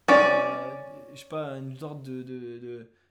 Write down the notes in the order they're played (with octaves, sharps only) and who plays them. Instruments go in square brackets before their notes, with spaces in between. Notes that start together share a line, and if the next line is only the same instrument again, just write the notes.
[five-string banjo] C#4 D5